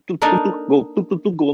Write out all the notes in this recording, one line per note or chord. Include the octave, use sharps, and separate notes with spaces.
A#3 D4 D#4 A4 A#4 D#5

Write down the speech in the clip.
tu, tu, tu, gol, tu, tu, tu, gol.